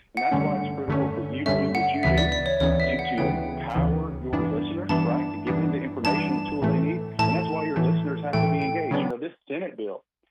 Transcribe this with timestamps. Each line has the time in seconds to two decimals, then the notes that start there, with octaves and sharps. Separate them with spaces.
0.17 F#5
0.31 G2 D3 A3 C#4
0.88 G2 D3 A3 C#4
1.46 G2 D3 A3 C#4 E5
1.75 F#5
2.03 D2 C#3 E3 B3 E5
2.18 D5
2.32 D5
2.46 C#5
2.60 D2 C#3 E3 B3 C#5
2.80 E5
2.99 F#5
3.18 D2 C#3 E3 B3 G5
3.75 D2 C#3 E3 B3
4.33 G2 E3 B3 D4
4.89 G2 E3 B3 D4 A5
5.47 G2 E3 B3 D4
6.04 G2 E3 B3 D4 A5
6.62 A2 E3 A3
7.19 A2 E3 A3 A5
7.76 A2 E3 A3
8.33 A2 E3 A3 G5
8.62 G5
8.91 C#3 F#3 B3 D4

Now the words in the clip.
And that's why it's critical for you to do what you do to, to empower your listeners, right? To give them the information and the tool they need. And that's why your listeners have to be engaged. You know, this Senate bill